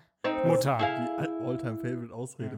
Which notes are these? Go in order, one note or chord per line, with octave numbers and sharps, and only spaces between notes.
C4 D#4
E4 G#4 F5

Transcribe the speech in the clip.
Mutter. Das ist Die All-Time-Favorite-Ausrede Ja.